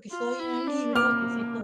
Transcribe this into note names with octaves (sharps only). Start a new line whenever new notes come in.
F4
E4
D4
A#3 D6 F6